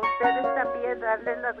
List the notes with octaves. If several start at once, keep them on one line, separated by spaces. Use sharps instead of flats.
C#5 A#5 C#6
C#4 F#5 A#5
A#4 C#5 F5
C#5
F#4
C5
C#5 D#5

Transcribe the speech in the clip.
ustedes también darles las